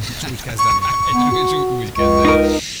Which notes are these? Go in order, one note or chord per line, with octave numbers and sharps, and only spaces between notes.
C#6
C#6
B3
F#4
C#2 C#6
D#4 A#4